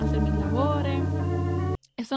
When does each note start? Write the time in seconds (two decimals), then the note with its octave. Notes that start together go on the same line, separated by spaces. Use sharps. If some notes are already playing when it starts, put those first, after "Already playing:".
Already playing: D2 D3 D#4
0.42 F#2 D3 D4
0.61 D#4
0.80 F4
0.99 D#4
1.11 D#4
1.20 F4
1.58 F#4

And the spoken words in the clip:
a ser mis labores. Eso